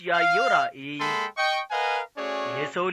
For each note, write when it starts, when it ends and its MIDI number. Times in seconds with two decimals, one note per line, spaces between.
0.12 0.65 77
1.00 1.26 56
1.00 1.26 58
1.00 1.26 69
1.00 1.26 79
1.00 1.26 83
1.00 1.26 84
1.37 1.61 75
1.37 1.61 79
1.37 1.61 85
1.71 2.01 70
1.71 2.01 71
1.71 2.01 75
1.71 2.01 77
1.71 2.01 78
1.71 2.01 80
2.17 2.67 57
2.17 2.67 61
2.17 2.67 66
2.17 2.67 68
2.17 2.67 73
2.17 2.67 74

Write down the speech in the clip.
ያየው ራእይ። የሰው